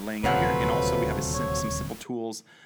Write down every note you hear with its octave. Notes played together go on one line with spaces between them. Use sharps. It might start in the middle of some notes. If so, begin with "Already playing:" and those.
D#1 D2 C3 F3 F#3 A3 B4
C#5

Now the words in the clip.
laying out here, and also we have sim- some simple tools